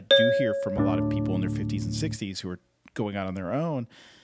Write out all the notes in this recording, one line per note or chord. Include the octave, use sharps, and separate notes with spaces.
C#5
D1 A2 D4